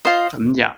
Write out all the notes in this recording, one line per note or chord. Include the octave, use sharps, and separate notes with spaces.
F4 C5 D#5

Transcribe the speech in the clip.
怎么讲？